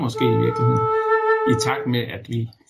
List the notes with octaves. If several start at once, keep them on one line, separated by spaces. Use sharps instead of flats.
A4
A#4
A4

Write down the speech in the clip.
måske i virkeligheden, i takt med, at vi